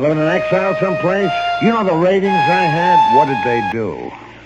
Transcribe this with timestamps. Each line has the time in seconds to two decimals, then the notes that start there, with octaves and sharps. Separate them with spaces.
0.16 D#5
1.20 F5
2.27 G#5
2.80 A5
3.31 G#5